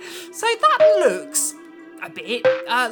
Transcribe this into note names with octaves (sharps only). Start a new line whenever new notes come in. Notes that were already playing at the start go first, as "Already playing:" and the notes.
D#5
C5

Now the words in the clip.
so that looks a bit uh,